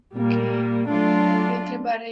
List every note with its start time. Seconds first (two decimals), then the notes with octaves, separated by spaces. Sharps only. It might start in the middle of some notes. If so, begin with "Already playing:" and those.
0.14 A#2 G3 A#3
0.90 F#3 A3 D4 F4